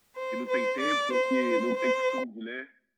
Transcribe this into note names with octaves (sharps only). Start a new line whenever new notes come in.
C5
C5
D5
C5
C5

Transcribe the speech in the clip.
que não tem tempo, que não tem costume de ler,